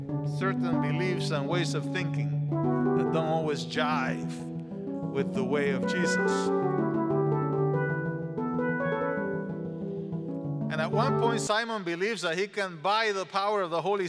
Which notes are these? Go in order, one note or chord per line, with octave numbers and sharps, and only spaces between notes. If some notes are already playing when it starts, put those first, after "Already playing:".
Already playing: C#3
D3 D4
D3
B3
B3
D3 D4
D3
G3
D3
C#4
D3
C#4
C#4
D3
D3
D3
D3 E4
B3 F#4
B3
G4
E3
A4
E3
E3
E3
E3
B3
E3
E3
E3
E3
E3
G3
C#4
E3
F#3
A3
C#4
F#3
A3 B4
F#3 B4
F#3 G4
A4
C#4
C#4 G4
D3 F#4
A3 E4
A3 E4
D3 G4
D3
A4
C#4
G4
D3
E3 B4
E3
E3
E3
B3 A4
E3 B4
E3
C#5
E3
A4
C#4 B4
G3
E3
E3
E3
G3
E3
E3
C#4
D3
A3
A3
D3 A4
A4
A3 G4
C#4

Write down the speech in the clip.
certain beliefs and ways of thinking that don't always jive with the way of Jesus. And at one point, Simon believes that he can buy the power of the Holy